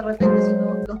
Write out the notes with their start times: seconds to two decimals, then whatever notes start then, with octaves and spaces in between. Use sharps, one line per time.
0.20 F#3 G#3 C5